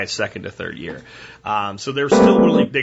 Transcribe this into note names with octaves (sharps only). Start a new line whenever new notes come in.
G3 A3 A#3 C4 B4 D5